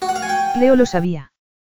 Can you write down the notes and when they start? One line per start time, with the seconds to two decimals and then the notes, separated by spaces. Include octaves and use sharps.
0.02 F#4
0.09 F#5
0.16 F5
0.22 G#5
0.29 G5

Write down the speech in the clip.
Cleo lo sabía.